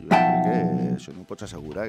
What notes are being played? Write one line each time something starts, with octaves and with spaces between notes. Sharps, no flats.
B1 F3 E5 F#5 G5 A5